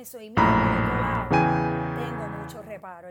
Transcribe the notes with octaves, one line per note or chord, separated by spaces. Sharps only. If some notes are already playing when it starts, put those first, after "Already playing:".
A#1 F#2 A2 A#5 B5
E2 C#3 E3 G5 G#5 D#7